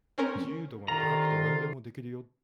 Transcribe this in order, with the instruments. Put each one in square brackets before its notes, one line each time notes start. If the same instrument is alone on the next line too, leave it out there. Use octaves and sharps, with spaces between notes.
[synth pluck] C4 C#4 A#4
[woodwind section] C2 D3 F4 [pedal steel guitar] D#3 A#5